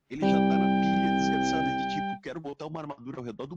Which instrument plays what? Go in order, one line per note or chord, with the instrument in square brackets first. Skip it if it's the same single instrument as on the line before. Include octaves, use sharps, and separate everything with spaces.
[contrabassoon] C2 [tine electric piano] G3 [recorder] G5